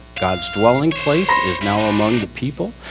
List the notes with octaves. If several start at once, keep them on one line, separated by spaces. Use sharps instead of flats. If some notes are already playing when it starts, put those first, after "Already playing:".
F5
C5 C#5
B5 C6 A#6
C#4 E4
D4 D#4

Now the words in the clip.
God's dwelling place is now among the people,